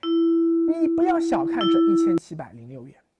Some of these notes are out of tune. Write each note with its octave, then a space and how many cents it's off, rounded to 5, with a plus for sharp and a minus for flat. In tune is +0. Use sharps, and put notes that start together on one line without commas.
E4 +15
E4 +10